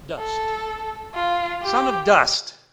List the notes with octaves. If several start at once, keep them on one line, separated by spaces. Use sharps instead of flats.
A4
F4
G4